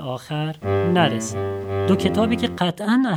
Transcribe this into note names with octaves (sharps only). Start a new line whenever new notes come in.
G2
A2
G2
G2
F2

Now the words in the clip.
آخر نرسه. دو کتابی که قطعا